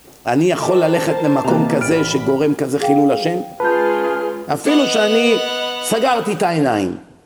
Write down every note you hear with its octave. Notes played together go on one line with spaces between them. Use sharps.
G4 A#4 C5 D#5 G5 A5
C3 A#3 B4 D#5 A#5
A1 F4 B5 F6 D7
G#4 F5 G5
G#3 C#4 F4 G#4 B4 A5 F6 G6
B3 D#5 F#5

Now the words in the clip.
אני יכול ללכת למקום כזה שגורם כזה חילול השם? אפילו שאני סגרתי את העיניים.